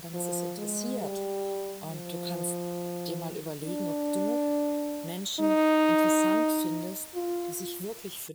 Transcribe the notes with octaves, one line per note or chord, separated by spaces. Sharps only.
F3
G#3
G3
F3
D4
D#4
F4